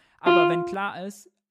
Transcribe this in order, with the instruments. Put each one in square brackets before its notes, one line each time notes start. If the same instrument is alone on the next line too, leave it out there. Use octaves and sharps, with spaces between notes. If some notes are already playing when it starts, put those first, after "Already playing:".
[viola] F4